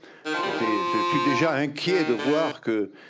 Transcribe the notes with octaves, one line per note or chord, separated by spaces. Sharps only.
D#3
F3
G3
D#3
F3
D#3
D3